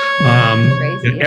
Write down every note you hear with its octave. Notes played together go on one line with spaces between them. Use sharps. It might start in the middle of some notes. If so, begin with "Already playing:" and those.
Already playing: C#5
C3
C3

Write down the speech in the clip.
Um, crazy, yeah.